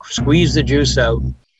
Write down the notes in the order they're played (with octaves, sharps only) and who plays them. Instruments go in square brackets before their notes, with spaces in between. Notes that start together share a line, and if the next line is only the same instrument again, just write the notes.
[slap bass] C2 B2 A#3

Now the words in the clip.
squeeze the juice out